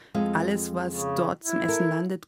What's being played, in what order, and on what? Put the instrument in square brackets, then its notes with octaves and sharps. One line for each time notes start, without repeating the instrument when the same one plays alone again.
[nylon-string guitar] F2 G#3 F5
[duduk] C#3
E4
[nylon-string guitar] A4 A#4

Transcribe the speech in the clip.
alles, was dort zum Essen landet,